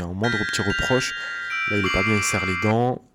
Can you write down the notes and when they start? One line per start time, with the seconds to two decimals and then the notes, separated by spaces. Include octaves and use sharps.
0.24 F6 G6 G#6 A#6 B6
0.70 G6 A#6 F7
1.50 E6 G6 D7
1.84 C#6 D6 E6 C7 F#7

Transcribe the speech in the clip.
hein, au moindre petit reproche. Là, il est pas bien, il serre les dents,